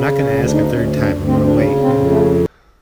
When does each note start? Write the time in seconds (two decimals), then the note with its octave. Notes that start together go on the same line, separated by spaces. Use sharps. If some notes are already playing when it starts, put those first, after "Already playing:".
Already playing: C#3
0.18 C#4
0.32 D2
0.45 D4
0.53 D#4
0.61 D4
0.73 D2 C#4
1.00 D4
1.13 D2
1.27 C4
1.46 D4
1.55 C#3 C#4
1.83 C4
1.95 F2
2.10 A3